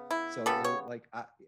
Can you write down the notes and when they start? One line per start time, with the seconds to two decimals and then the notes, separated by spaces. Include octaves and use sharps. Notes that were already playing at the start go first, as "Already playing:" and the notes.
Already playing: C#3 B3
0.11 E4
0.46 C#3 G3 B3 A4
0.64 C#5